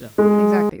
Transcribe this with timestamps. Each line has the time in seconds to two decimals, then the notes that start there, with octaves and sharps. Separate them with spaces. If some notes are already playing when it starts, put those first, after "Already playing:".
0.18 G#3